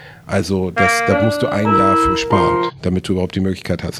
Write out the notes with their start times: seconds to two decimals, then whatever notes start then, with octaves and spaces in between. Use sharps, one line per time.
0.77 A#3
1.10 D4
1.65 E4 A#4
2.30 F3 A#4 C6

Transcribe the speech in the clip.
Also das, da musst du ein Jahr für sparen, damit du überhaupt die Möglichkeit hast,